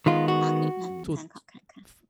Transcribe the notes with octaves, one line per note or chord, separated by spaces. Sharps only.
D#3 G#3 B3 F4
F#4